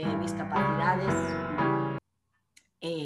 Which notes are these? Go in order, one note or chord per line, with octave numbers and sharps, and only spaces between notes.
A1 G2 E3
C#2 C#3 G3 C#4
F#1 F#2 E3 B3
C#3 E3 G3 C#4 G4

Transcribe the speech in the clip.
discapacidades, ¿no?